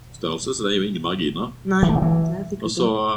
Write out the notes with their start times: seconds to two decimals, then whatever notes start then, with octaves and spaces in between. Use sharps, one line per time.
1.83 E3
1.89 A3
1.96 C#3
2.02 E3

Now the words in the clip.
størrelse, så det er jo ingen marginer. Nei, det Og så.